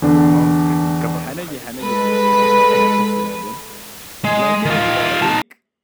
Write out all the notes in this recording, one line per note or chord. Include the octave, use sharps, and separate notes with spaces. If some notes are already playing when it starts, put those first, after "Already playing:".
E2 D3 D4
G#3 A4 B4
G#3
D#3 F4
D#4 A5